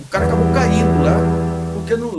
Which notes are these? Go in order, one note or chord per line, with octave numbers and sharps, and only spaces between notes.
E2 G3